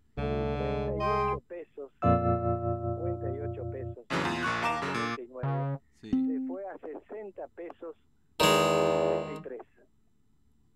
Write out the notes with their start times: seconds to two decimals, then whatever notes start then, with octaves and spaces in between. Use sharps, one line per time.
0.17 C2 D3 A3
0.57 G#3
1.00 G#4 D#5 G5 C6
2.02 F2 A#2 F4 D5 F5 E6
4.10 A#1 F2 C#3 E3 F#3
4.24 E2 F4
4.43 A#1 A#2 C#6 F#6
4.62 D#2 F5 A#5 D6 E7
4.82 F#2 C#3 F#3
4.94 A#2
5.43 C#3
6.13 C4
8.40 E2 D#3 G#3